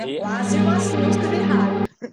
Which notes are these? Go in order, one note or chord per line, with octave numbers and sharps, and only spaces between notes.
G#2 G3 A#3 G#4
G4
G#4